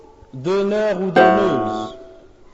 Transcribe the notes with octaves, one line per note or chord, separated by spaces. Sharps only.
A2 C5 E5 F#5